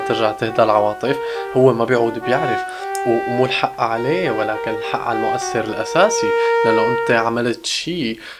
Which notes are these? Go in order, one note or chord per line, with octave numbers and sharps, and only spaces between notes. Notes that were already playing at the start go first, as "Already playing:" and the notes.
Already playing: G4
F#4
A#4
G4
D4
F#4
G4
A#4
G4
A#4
G4
G4
F#4
A#4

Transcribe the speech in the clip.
ترجع تهدى العواطف. هو ما بيعود بيعرف. ومو الحق عليه ولكن الحق على المؤثر الأساسي لأنه أنت عملت شيء